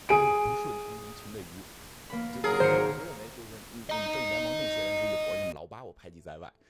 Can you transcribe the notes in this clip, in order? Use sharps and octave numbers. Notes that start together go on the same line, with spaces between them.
G#4 D7
A#3 B5
F#3 G#4 A#4
G#1 F4 C5 C#7
D#5 A#5